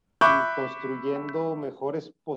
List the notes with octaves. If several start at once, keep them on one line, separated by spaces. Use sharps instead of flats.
E5 B5 C#6 D6 F#6 G6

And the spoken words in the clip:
y construyendo mejores